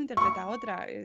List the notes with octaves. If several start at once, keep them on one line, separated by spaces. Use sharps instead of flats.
C#6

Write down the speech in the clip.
interpreta otra. Es